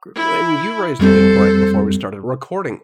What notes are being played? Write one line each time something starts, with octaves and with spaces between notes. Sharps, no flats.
E4
F2 G3 C4 A4 C5